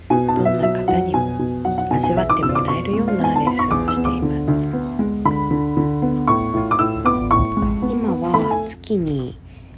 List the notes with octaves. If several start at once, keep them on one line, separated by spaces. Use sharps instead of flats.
B2 G#5
A5
B2
E5
F#3 E5
F#3 F#5
B2 G#5
B2
F#3 F#5
F#5
B2 G#5
G#5
E2 E5
D6
B2 E6
D6
B2 C#6
G#3
B3 G#5
A5
B3 B5
C#6
E2 D6
E6
B3
D6
D3
D2
B3
G#3
D3 B5
D3
D3
B3
A2 C#6
A2
D6
A2 E6
B3 D6
A2 C#6
G#3
B3
B3
A3 B5
G#5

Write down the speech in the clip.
どんな方にも味わってもらえるようなレッスンをしています。今は月に